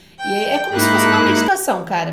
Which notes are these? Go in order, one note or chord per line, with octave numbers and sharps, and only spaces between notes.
G5
G#2 A#3 D#4 E4 F#6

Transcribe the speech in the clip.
E é é como se fosse uma meditação, cara.